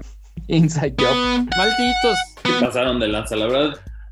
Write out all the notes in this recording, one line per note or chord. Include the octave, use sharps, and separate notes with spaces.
B3
F#5
B3